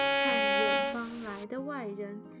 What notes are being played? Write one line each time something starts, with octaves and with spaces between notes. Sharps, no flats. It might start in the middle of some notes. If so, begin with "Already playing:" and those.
Already playing: C#4